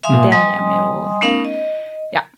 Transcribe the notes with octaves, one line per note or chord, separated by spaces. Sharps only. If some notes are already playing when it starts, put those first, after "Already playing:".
E5 F5 G#5 C6 D#6
G3 D#5 G#5 C6 D#6
A3 B3 C#4 D#4 A#4 F5
D#5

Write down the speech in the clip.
Der er vi jo Ja,